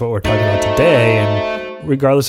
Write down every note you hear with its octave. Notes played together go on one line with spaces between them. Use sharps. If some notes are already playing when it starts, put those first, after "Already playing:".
A3 D#4 F#4 C5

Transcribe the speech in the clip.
what we're talking about today. And regardless